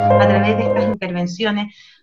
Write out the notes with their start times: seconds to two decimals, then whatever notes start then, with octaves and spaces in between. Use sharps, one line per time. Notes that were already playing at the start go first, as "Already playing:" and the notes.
Already playing: G#2 F5
0.10 C5
0.66 C5
0.76 B4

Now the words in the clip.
a través de estas intervenciones.